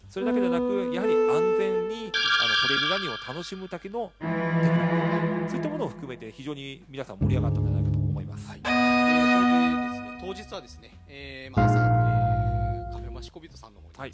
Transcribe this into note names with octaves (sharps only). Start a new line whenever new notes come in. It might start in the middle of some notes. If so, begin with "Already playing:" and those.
B3
A4
D6 F6 G6 G#6
E3 F3 G#3 F4
D2 G#2 D3
B3 D#5
A#1 G#2 F4 F5